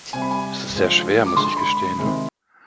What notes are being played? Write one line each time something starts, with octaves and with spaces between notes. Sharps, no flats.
C3 G3 G#5
B5
G#5
D3 F3 G#3
D6
D3 G#3 C6
B5
B5
C3 D#3 G#3